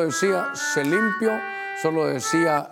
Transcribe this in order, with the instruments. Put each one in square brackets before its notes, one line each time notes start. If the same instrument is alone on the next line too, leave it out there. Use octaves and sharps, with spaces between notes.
[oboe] E4
C#4
D4
F#4
G4
A4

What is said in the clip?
decía, se limpio, solo decía,